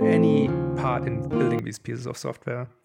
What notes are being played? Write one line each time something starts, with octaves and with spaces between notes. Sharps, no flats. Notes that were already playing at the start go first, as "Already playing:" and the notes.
Already playing: A2 A3 C4 D#4
D#2 C#3 F3
D#3 A#3 F4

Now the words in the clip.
any part in building these pieces of software.